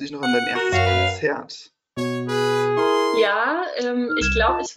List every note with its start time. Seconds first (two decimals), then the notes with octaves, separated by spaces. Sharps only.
0.23 F#5 C#7
0.55 F#4 A#4
0.72 F#2 F#4 F5
0.86 B4
1.97 B2 C#5
2.28 G#4 B4
2.77 E4 A#4 C6
4.09 D#4 F6
4.21 C2 F6 G#6 E7
4.44 F4 D#5 A5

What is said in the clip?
du dich noch an dein erstes Konzert? Ja, ähm, ich glaube, ich